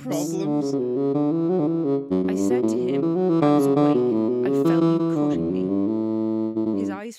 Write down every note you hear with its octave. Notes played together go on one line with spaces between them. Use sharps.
D3
E3
D3
C#3
C#3
B2
C#3
D3
E3
F#3
D3
E3
C#3
F#2
F#2
G2
B2
A2
B2
C#3
E3
F#3
E3
D3
C#3
D3
B2
A2
B2
C#3
E3
E3
E3
D3
E2
F#2
G2
A2
A2
A2
G2